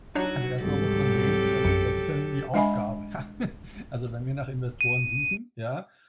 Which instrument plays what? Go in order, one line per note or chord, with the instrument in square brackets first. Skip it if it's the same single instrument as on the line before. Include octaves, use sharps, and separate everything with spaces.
[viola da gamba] F#3 F#4 [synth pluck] D4 D#4 C#5
[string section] C2 G#2 [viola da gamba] F#3 G4 A4
[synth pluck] A#1 F#2 C#7
[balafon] G#3 D4 D#5 E5 G#5 B5
[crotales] D#7